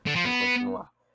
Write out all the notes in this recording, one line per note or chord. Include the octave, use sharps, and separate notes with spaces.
D3
F3
B3